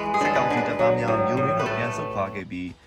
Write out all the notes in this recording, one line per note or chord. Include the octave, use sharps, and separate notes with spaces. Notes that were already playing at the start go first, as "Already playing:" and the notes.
Already playing: E3 G#3 B4
G#4
D3 A4
B4
D3
B4
F#3
A2
A2
B4
A3 A4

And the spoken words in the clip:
စစ်ကောင်စီတပ်သားများမြို့ရင်းတို့ပြန်ဆုတ်ခွာခဲ့ပြီး